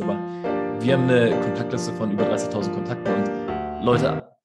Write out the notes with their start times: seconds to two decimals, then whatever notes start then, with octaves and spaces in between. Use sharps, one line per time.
0.01 F3
0.44 A#3 D4 G4 D5
0.88 F3
1.31 A#3 D4 G4 D5
1.75 F3
2.18 A#3 D4 G4 D5
2.61 F3
3.05 A#3 D4 G4 D5
3.48 D2
3.92 C3 D#3 A#3